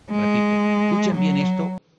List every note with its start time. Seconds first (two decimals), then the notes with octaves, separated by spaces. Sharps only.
0.11 G#3
1.15 F#3